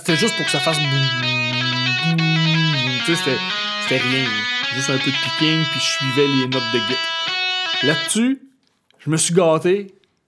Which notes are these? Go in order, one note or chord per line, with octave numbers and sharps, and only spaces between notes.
E4
F#4
F#4
E4
D#4
D#4
E4
E4
F#4
F#4
F#4
E4
D#4
E4
D#4
C#4
A#3
F#3
G#3
A#3
B3
A#3
B3
C#4
C#4
E4
E4
E4
E4
E4
F#4
E4
F#4
E4